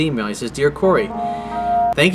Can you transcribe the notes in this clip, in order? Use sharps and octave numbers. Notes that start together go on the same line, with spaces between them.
A3
G#3 A#3
D#4 F5